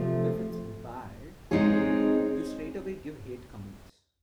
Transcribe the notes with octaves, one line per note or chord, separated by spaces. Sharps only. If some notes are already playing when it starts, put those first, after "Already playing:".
Already playing: C3 F3 A3
G#3 C4 D#4 G#4 C#5